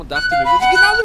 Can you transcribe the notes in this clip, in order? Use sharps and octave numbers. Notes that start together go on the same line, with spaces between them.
F#6
F5
B5
F#5
F#6